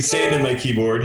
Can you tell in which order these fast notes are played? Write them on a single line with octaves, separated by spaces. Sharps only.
A4 D5 G#4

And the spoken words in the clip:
sand in my keyboard,